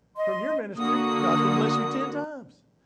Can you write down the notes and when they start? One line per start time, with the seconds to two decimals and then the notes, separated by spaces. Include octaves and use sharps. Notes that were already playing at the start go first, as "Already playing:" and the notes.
0.17 D#5 C6
0.78 D3 A#3 F#4 D#6